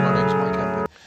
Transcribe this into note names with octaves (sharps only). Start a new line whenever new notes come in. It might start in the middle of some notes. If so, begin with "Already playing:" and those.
Already playing: C#3 F#3 A3